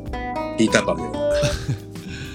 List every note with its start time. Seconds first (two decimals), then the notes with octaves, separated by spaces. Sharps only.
0.13 B3
0.36 D#4
0.67 B4
0.98 F#4
1.14 D4